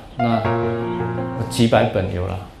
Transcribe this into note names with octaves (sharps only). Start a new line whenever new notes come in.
F5
E5
A#2 A#4 C#5
A#2
F3
A#2
C4
C4